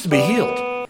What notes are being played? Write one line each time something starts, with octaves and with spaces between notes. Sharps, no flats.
G3 B3
D#2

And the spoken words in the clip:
to be healed,